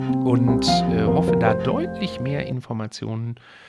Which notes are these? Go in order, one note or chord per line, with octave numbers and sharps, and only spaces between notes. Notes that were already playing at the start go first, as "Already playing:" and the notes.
Already playing: C3 G3
C4
C4
C2
F3 F5
F2
F3 A#4
F3 A#4
F1 C5
F1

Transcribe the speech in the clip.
und äh, hoffe da deutlich mehr Informationen